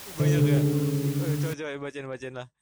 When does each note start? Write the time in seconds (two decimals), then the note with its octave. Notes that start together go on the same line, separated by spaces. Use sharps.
0.20 D3
0.39 C#3
0.56 C#3
1.28 D3